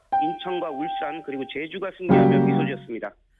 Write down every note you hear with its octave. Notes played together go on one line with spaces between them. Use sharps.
G5
C#3 F#3 G3 A#3 F#4 G4